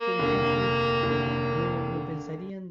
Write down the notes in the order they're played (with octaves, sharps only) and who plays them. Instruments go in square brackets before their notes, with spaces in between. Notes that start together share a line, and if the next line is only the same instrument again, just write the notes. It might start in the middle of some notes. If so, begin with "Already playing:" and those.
Already playing: [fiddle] A#3
[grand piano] F1 D#2 D3
F1 D#2 D3
D3